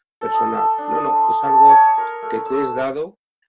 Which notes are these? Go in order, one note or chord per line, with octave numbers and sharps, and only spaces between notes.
A4
D#5
A4
D4
D#6
C6
A5
C#5
A#4
A3
E6